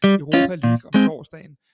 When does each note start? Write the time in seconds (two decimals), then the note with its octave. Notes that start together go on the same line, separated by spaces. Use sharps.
0.04 G3
0.33 C#4 F4
0.63 A#2
0.94 G#3 C4